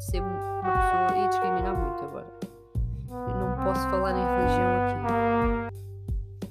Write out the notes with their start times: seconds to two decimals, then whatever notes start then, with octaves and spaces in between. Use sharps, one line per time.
0.14 G4
0.63 F#4
1.12 F#4
1.60 F4
3.08 B3
3.56 C4
4.06 B3
5.04 A#3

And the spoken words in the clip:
ser uma pessoa, ia discriminar muito agora. Eu não posso falar em religião aqui